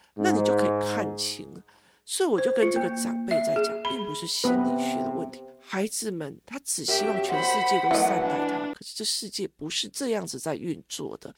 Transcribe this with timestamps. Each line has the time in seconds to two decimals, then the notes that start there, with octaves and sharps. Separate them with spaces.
0.18 G#2
2.38 C5
2.63 F4
2.76 A#3
3.31 E5
3.56 G#4
3.85 B5
4.44 C3 B3 B4
6.88 F#2 G4 E5
7.29 C5 F#5 B5
7.91 E3 F#3 A3 E4 D#5
8.21 D4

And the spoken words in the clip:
那你就可以看清。所以我就跟这个长辈在讲，并不是心理学的问题。孩子们他只希望全世界都善待他，可是这世界不是这样子在运作的。